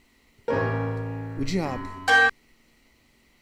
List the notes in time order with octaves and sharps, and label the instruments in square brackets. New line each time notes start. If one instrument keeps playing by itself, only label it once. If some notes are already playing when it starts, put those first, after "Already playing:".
[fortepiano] A1 C#4 A#4
F#2
[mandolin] A#3 G5